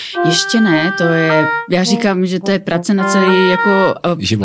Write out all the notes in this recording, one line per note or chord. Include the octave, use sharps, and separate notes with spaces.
F4 G4
D#4
F4
D#4 A#4
A#3
G3
F3
G3 F4
A#4
A#4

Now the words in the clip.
Ještě ne, to je, já říkám, že to je práce na celý jako eh, život.